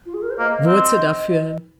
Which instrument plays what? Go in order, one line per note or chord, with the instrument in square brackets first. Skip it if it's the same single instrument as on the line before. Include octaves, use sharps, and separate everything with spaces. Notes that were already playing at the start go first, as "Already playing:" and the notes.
[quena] F4
G#4
A#4
C5
[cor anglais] A#3 [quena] D#5
[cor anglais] C4